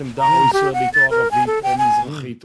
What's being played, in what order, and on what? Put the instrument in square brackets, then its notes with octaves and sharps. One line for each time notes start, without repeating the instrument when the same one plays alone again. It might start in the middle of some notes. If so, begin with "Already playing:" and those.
[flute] A#5
G4
F#5
A6
A#4
G#5
A4
G5
G#5